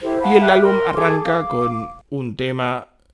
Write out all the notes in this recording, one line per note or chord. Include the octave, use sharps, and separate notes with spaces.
E4 G4 A4 C5
F5 F#5 A5 B5
G4 E5 F#6
A#4 C6
G#4 A4 D6
F5 D6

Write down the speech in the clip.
Y el álbum arranca con un tema,